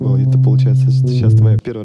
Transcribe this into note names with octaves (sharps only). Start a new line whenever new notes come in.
C3
C3
B2
A2
A2